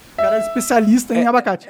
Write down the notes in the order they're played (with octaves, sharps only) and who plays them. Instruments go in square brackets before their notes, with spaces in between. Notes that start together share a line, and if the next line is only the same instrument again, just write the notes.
[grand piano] E5